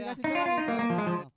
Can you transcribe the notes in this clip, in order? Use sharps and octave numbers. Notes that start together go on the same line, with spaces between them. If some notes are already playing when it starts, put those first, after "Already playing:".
D#4
F4
F4
D#4
A#3
A#3
F3
G#3
F3